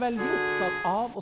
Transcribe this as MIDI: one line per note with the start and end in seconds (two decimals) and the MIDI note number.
0.18 0.78 50
0.18 0.78 66
0.18 0.94 68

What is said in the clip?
veldig opptatt av å